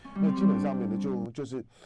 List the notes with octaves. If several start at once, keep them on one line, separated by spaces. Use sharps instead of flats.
C#4
G3
C4
G3
D4